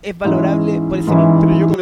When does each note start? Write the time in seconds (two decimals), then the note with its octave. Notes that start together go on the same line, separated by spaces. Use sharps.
0.24 G#2 E3 C#4 E4
1.07 G#2 E3 C#4 E4